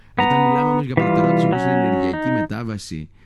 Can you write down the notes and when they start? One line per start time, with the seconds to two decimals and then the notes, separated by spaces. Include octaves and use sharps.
0.19 B3 A#5
0.97 E3 G3 F4
1.52 F#3 C#4
2.13 D#4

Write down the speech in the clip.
Όταν μιλάμε όμως για προτεραιότητες όπως είναι η ενεργειακή μετάβαση